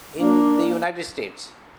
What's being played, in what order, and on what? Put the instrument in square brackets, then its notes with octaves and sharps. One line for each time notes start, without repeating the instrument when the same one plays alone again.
[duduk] A#3 [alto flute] D4